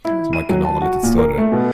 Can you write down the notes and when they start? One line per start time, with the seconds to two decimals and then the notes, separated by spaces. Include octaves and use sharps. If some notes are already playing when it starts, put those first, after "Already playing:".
0.05 E4
0.33 D#7
0.49 F#3
0.65 A5
0.82 F#4
1.03 A#2
1.18 A#4
1.38 A3
1.52 B2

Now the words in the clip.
Så man kunde ha lite större